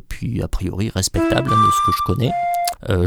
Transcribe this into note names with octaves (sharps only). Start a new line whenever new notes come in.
E4
D6
F5